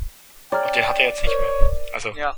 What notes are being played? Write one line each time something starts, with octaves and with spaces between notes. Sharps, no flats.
C#5 D5 G5 A#5 F6
A#4 C5 C#5